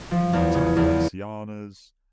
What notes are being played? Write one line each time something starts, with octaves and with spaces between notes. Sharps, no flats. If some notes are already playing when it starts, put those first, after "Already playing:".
F3
E2
C#3
E2